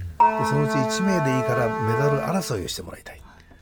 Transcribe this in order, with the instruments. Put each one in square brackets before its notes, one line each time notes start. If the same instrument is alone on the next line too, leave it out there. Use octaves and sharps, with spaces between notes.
[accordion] A3 [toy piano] A#5